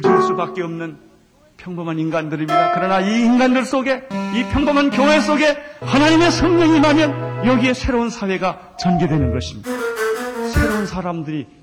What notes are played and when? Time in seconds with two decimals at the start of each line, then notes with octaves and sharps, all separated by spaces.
0.04 A3 F#4 G4
2.48 F4 D5 E5
4.11 G3
4.92 G#3
5.82 B2 G#4 B4 E5
8.76 F5 F#5 A#5
9.05 A4 D#5
9.19 E2
9.64 B3
9.78 A#4
9.96 A4
10.15 B3
10.33 A#3
10.53 D4
10.69 A4